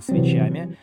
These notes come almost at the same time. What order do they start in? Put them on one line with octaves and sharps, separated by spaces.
C4 F#3 E3 C3